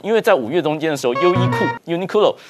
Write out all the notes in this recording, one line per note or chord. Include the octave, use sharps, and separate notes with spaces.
C#5
B2
A#4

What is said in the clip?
因为在五月中间的时候，优衣库 （Uniqlo）